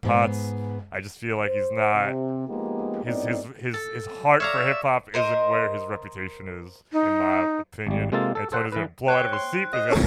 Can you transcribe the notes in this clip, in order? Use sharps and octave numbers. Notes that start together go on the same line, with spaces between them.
G#2 B3 G#4
C5
C3
F3 G#3 A#3 B3 D#4 G4
F#2 A2 B3 C4 D#4 D5
A4
C#5 D5 E5 F5 A#5
A#4 C5 D#5
D#4
G#1 G3
C3 G#3 A#3 F4 A4 A5
A4
A4 C5 F#5
E3 B4
C5 C#5 G5 F#6
C6
C5 D#5